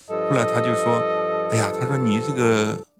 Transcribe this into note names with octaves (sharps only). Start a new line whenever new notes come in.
G2 F3 A4 D#5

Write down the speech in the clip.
后来他就说，哎呀，他说你这个